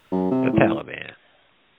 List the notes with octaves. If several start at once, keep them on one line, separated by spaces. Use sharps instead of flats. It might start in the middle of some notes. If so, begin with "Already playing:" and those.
F#2
C3
A2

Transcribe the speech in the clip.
the Taliban.